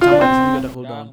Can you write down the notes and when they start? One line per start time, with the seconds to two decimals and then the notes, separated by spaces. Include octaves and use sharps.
0.01 F4
0.11 D4
0.21 C4